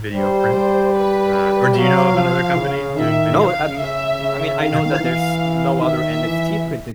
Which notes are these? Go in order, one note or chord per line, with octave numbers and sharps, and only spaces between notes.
G3 C5
G3
B4
F#3 F5
F3
C#3
D#3 E5
F5
C#3 E5
C#3
D#3 F5
E3
D#3 E5
E3